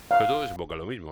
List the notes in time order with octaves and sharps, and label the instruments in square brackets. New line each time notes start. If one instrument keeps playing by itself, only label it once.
[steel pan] F5